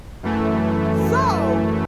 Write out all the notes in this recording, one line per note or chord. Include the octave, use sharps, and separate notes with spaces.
F#2 E3 A3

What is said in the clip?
So,